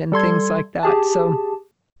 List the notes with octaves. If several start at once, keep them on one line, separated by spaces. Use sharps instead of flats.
G3 A4 C6 G#6
G4 G#4 A5